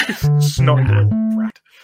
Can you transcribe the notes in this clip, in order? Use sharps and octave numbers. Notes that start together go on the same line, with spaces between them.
D3
C3
G#2
A3